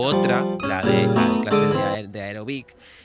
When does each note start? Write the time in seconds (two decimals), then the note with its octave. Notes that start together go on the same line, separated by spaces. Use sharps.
0.11 F3 G3
0.60 C#4 D#6
0.83 A#2 C#3 G3
1.16 A3 B3 D#4 F#4
1.51 D3 G#3 A4 D5 D6 D#6
1.71 E3 C4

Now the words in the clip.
u otra, la de, la de clase de, aer- de aerobic.